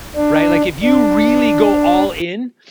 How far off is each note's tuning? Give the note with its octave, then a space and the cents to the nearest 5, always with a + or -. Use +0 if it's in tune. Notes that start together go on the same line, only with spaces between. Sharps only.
D4 +15
D4 +5